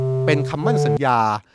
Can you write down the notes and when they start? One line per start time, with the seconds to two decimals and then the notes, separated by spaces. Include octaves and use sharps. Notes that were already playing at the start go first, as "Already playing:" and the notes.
Already playing: C3
0.62 D3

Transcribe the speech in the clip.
เป็นคำมั่นสัญญา